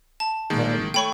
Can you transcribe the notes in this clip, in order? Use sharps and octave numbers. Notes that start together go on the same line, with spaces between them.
A5
D#3 G#3 A#3
A3 C#5 G5 B5 C#6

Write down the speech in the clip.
Euh,